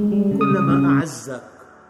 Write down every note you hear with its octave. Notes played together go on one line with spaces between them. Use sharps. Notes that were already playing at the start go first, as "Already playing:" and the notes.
Already playing: G#3
G3
C#3
D#6
C#3
C#3